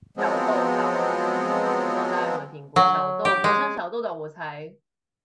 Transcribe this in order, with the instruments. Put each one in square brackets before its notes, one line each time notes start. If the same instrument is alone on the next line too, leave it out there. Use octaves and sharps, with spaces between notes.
[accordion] F3 F#3 G#3 B3 C4
[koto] F#3
G4
G#3